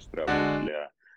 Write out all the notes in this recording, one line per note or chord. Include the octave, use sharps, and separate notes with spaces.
D3 G#3 D4 F#4